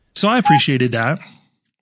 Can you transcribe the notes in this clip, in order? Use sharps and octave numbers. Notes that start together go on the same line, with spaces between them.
G#5